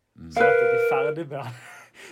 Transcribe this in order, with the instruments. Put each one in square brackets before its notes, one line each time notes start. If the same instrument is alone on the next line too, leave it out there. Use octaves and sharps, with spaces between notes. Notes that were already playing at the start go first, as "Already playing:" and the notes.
[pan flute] A#4 [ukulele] B4 F5